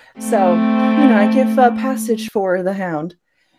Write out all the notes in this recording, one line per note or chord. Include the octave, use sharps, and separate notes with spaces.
A3 C4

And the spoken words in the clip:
So you know, I give a passage for the hound,